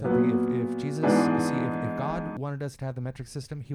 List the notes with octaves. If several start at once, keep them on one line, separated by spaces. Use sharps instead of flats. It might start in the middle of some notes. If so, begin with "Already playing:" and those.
A#2 F#3 B3
G#2 E3 G#3 B3 D4